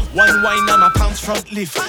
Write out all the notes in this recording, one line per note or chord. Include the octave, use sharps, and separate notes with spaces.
G6
F6
D6
E6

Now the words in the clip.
One wine my pounds front lift.